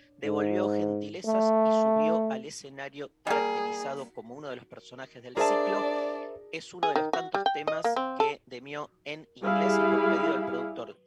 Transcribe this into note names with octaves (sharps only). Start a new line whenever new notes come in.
G#2
A3
G3 A#3 G#4
D4 G#4 A#4 C5 D5 E5 A5
G#4
D#3
F#4
G3
G5
D#5
A#3
C4
A4
G3 E4 G#4 F5